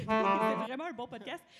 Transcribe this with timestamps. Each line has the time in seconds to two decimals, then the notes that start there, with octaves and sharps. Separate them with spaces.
0.09 A3
0.23 G3
0.39 A3